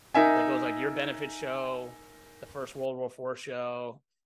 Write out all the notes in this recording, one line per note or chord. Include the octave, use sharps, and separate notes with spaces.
D#4 A#4 E5 G#5